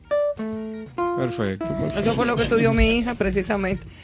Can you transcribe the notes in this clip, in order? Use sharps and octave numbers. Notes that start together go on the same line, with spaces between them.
D5
A3
F4
E4
B2